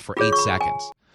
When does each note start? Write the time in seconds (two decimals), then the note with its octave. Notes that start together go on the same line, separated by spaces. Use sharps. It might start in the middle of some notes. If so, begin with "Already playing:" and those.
0.17 F4 G#4 C#5 B5
0.33 C#6
0.38 B5
0.61 G#5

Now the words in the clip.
for eight seconds